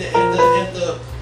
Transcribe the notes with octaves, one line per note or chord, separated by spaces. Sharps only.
F3 A#4 A#5
B4 B5